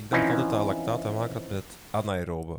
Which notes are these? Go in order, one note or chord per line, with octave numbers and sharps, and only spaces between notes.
E3 F3 C4 C#4 D#4 E4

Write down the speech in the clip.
Ik dacht altijd dat lactaat te maken had met anaerobe.